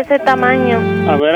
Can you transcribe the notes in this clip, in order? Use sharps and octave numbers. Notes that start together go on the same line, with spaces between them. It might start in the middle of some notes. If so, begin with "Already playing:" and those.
G2 F3 A3 G4